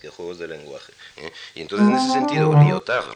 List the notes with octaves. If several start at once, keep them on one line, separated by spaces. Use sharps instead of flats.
G#3
C4
C4
D4
D#3
D3
F#3